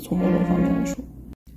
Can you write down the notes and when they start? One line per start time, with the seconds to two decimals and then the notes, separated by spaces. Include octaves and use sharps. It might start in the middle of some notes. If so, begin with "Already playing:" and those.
0.18 F3 F#3 D4 F4
0.55 C#4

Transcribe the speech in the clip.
从某种方面来说。